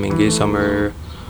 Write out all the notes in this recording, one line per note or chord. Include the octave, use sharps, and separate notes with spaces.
E3
A3
E3
A3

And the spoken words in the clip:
mingi Summer